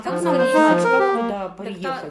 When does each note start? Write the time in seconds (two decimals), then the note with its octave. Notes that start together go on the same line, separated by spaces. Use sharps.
0.09 F3
0.24 F3
0.38 C5
0.54 D#4
0.69 F3
0.84 A#4
0.99 G4
1.14 A#3